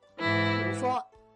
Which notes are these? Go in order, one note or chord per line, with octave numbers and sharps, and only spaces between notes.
G#2 E3 E4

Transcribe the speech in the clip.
比如说